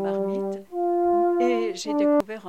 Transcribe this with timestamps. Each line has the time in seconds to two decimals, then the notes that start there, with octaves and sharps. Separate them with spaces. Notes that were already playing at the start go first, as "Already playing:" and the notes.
Already playing: G3
0.71 F4
1.87 D4